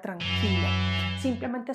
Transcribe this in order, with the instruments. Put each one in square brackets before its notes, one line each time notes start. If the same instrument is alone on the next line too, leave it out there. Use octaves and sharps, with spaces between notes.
[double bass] F#2 [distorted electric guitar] E3